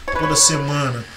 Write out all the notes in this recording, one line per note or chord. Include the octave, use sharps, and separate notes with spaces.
C#5
B4
C#5